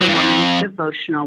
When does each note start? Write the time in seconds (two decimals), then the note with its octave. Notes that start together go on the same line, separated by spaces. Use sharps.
0.01 F#3
0.08 G2
0.14 F2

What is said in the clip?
a woman's devotional